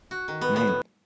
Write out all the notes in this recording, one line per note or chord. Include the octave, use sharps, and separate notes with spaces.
F#4
D#3
B3
B3
A2